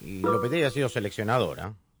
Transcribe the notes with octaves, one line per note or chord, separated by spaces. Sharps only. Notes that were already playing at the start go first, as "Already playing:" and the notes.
F4 B4 D6